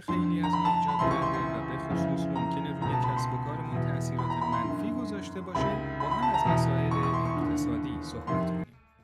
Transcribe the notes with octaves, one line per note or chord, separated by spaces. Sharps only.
F2 D3 C6
A#5
B5
A5
B5
C#2 C3 E3 C6
C#6
C6
C6
F2 C#3 E3
A#5
C#2 B2 A#5
A5
B5
C6
E2 B2
B5
A#5
B5
C6
F#2 D3
C#2 C3 D#3 B5
B5
B5
A5
A#5
E2 B2
C#6
C#6
C6
C#6
D3
D#2
F2 C3 D#3 C6